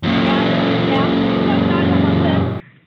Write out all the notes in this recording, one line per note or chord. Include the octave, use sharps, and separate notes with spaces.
F#2 A#2